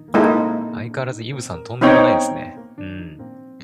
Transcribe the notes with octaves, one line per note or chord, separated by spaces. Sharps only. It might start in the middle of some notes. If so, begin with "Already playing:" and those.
G#3 A#3 D#4 E4 A4
B3 C4 D#4 C#5 G5